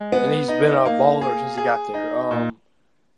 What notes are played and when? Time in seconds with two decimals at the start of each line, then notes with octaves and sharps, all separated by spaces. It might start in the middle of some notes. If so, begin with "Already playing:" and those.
Already playing: G#3
0.12 B3
0.48 D#4
0.85 A#3
1.21 G#4
1.58 G#4
1.94 D#4
2.31 A#2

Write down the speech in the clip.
and he's been a baller since he got there. Um,